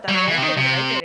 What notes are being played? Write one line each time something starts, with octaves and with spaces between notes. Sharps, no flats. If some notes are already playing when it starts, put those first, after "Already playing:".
G3
F#3
E3
C3
D#3
C3